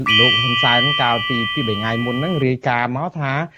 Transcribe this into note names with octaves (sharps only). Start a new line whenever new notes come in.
D6 B6 D7 D#7 F#7 G7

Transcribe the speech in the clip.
លោកហ៊ុនសែនកាលពីពី3ថ្ងៃមុនហ្នឹងរាយការណ៍មកថា